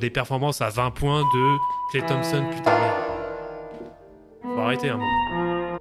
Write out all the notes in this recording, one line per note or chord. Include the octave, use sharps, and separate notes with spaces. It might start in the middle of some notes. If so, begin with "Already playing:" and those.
B5
E3
D#3 E3 D4 D#4 F4
B3
A#5
F3